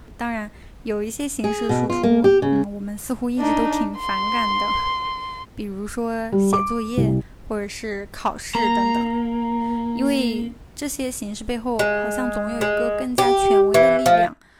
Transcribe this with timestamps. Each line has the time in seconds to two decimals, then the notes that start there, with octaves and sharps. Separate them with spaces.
1.44 G#4
1.69 B2
1.90 F4
2.03 A#3
2.24 G4
2.42 C#3
3.39 D4 D#4
3.98 C6
6.32 G3
6.53 D6
6.97 C2
8.55 A#3 A#5
11.79 G#3
12.61 G#3
13.18 G4
13.74 E3
14.06 F3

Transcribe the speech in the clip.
当然，有一些形式输出，嗯，我们似乎一直都挺反感的，比如说写作业或者是考试等等，因为这些形式背后好像总有一个更加权威的力量，